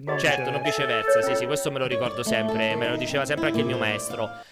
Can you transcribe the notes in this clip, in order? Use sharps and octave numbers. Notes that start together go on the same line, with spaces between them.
F#4 G#4 C#5 D#5
F#5 G#5
A4 E5
C#5
C#4 F4
C#5
D5
A3
A4
D#3
D#4
C4
E4
A#2
C5
D5
F5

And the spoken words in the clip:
non Certo, viceversa. non viceversa, sì, sì, questo me lo ricordo sempre, me lo diceva sempre anche il mio maestro.